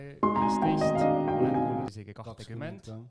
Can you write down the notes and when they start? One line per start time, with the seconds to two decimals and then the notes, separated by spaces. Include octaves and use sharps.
0.23 G#3 C6
0.36 A#5
0.42 G#5
0.62 D#3 G5
0.81 D#5
0.95 F5
1.01 D4 D#5
1.28 G5
1.40 C3
1.54 G#5